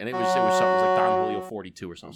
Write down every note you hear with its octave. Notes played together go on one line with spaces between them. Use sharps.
F#3 F#4